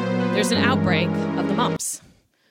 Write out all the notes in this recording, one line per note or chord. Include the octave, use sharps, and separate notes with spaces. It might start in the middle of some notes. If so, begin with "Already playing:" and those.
Already playing: A#2 F#3 B3 C5
B4
G2 E3 G#3 C#4 A#4